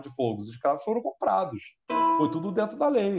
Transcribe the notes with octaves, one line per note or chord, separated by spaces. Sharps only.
E4 B4 C5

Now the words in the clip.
de fogo. Os escravos foram comprados. Foi tudo dentro da lei.